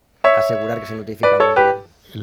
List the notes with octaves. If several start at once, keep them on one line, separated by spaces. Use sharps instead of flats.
C#5 E5
B4 D5
A4 C#5
G4 B4